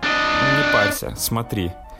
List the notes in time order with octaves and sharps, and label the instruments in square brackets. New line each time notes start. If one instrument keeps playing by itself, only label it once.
[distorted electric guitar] D4 D#5